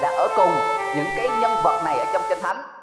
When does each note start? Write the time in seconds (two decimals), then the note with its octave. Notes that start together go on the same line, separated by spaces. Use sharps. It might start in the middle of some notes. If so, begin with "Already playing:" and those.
Already playing: C5
0.28 A4
0.77 G4
1.28 A4
1.78 A4